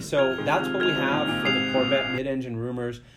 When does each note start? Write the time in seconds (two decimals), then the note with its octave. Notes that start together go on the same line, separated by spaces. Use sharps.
0.16 C3 F3 F6 G#6 F7
0.38 D#3 G#3
0.59 C3 F3
0.80 D#3 G#3 F6 G#6 F7
0.96 C3 F3
1.12 A#2 D#3
1.28 A#2
1.44 G#2 C3 D#6 C7 F7
1.77 A#2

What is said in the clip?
So that's what we have for the Corvette mid engine rumors.